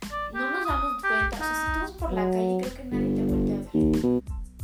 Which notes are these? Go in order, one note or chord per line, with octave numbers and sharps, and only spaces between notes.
D5
G4
D#6
G4
D#4
F#3
G1
D#2
B2